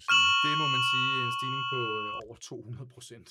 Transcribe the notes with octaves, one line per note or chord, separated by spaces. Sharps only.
C#6 F6 E7 F#7